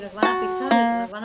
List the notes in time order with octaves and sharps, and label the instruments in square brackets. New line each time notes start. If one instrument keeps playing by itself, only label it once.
[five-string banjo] F#4 A5
A#3